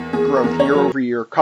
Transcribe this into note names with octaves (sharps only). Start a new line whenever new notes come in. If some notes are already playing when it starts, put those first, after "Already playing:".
Already playing: E2 A#3
E2 G#4
A#4
E2
C#5
F#3